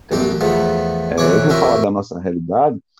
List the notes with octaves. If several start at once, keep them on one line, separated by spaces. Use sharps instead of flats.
A1 F#2 G4
E2 F3 A3 B3
F2 B2 E3 C#5 C#6 D6
F2 G4 A#4 E5 C#6